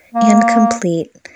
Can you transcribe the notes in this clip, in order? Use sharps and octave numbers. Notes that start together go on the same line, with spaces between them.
A#3